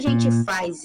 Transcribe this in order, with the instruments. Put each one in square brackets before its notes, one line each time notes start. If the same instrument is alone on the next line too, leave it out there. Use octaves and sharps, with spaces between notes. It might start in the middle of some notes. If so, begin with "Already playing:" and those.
[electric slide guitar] A#2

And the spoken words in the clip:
gente faz